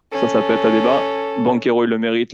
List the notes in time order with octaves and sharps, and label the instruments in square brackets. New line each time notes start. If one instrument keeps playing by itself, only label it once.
[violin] C#4 [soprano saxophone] A4